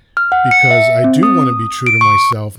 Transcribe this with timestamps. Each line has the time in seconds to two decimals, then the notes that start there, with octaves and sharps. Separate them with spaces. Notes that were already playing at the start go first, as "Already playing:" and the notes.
0.17 F6
0.32 F#5
0.51 C#7
0.71 E5
1.04 C4
1.23 D#6
1.86 D7
2.01 C#6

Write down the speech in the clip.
because i do want to be true to myself.